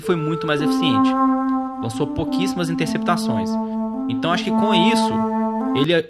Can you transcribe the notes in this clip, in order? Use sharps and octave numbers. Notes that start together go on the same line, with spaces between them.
A4
C4
C4
C4
D4
C4
C4
A3
C4
C4
A3
A3
C4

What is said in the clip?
foi muito mais eficiente. Lançou pouquíssimas interceptações. Então acho que com isso ele